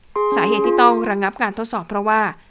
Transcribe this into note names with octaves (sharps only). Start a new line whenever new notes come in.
G#4 C6
C#4
G#4
F4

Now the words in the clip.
สาเหตุที่ต้องระงงับการทดสอบเพราะว่า